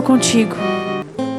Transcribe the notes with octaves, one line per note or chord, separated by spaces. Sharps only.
E3 F3 D5
G3 F#4 D#5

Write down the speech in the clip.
contigo.